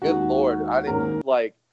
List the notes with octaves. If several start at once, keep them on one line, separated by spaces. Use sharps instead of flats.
D#2 D#3 G#3 D#4 F#4
G#2 D#3 A#3 C#4 A#4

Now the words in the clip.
"Good lord, I didn't like."